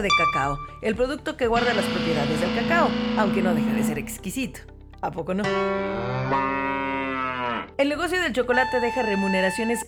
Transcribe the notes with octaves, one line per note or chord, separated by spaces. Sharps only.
D6
A3 B3
G3 F#4
A5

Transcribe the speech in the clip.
de cacao, el producto que guarda las propiedades del cacao, aunque no deja de ser exquisito. ¿A poco no? El negocio del chocolate deja remuneraciones